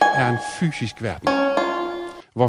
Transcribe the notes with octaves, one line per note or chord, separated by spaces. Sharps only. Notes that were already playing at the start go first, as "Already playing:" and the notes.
G#5
C#4
F4